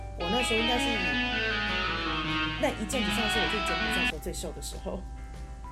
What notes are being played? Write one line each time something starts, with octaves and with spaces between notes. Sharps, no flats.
G#4
E4
D#4
C#4
B3
B3
A3
G#3
F#3
E3
D#3
D#3
G#3
E4
F#4
D#4
E4
F#4
A3
B3